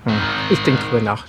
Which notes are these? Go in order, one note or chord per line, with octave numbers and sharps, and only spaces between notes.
G#2 D#3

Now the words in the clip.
Ich denke drüber nach.